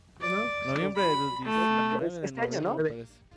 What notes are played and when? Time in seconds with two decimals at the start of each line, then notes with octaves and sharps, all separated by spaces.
0.21 D5
0.96 B5
1.44 A3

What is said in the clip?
¿No? Noviembre de 19 de este año, ¿no?